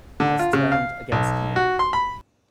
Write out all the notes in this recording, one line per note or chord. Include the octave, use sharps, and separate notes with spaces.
D3
F4
C#3
F5
B1
F#4
C6
B5